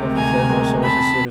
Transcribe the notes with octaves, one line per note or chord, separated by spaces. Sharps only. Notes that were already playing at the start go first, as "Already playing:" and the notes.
Already playing: D2 C3 D#3 G#3
D2 G#5 A#5
C3 D#3 G#3
F2 A5 B5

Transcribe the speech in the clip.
häufig fern Deutschland recherchieren